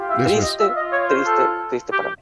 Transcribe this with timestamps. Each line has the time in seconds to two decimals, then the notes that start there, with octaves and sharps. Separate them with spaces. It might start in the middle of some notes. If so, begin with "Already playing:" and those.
Already playing: F4 G4
0.10 E5
0.43 D#5
0.60 F4 E5
0.76 D#5
0.92 C#5
1.09 C5
1.26 A4
1.92 G4